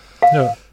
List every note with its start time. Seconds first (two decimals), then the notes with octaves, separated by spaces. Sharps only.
0.22 F5